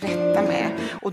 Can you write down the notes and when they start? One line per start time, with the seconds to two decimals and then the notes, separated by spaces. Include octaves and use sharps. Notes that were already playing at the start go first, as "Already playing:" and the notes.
0.02 D#4
0.07 F3 D4
0.34 A2 C4
0.46 C#4
0.60 A3
0.78 A#3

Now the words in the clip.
rätta med. Och